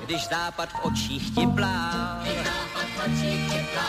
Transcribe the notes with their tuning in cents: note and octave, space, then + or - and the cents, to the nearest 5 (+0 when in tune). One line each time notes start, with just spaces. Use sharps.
F5 -25
A#5 -30
A#3 +40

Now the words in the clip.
Když západ v očích ti když západ v očích ti.